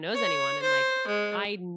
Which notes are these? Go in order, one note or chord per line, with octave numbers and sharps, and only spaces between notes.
C#5
C5
G#3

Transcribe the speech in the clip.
knows anyone and like I